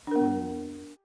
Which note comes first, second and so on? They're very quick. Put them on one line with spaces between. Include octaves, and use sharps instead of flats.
D4 A#4 B3